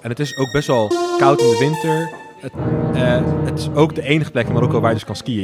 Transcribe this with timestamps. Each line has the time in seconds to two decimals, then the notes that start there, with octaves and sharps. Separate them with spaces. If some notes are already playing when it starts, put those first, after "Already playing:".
0.24 A#6
0.90 F4
1.39 A#4
1.73 A5
2.55 F1 A#1 E2 A#2 D3 D#3
4.40 C2 G#2 C3 D#3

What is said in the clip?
En het is ook best wel koud in de winter. Het, eh, het is ook de enige plek in Marokko waar je dus kan skiën.